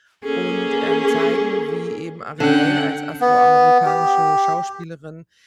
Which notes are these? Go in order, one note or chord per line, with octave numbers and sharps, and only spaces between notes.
A#3 C#4 G#4 A4
D3 C#4 F#5 G5
B3
G4